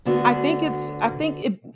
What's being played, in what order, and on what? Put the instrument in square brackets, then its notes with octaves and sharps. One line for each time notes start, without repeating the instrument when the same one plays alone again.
[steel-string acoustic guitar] D2 D3 B3 D4 F#4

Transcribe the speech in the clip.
I think it's i think it,